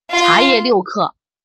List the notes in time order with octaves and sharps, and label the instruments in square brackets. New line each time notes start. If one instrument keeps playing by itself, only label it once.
[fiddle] F4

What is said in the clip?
茶叶六克，